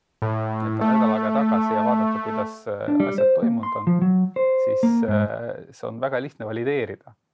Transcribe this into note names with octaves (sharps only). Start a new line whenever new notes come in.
A2
A3
D4
G3
C5
A#3
C6
F3
F#3
C5
A#3
G#2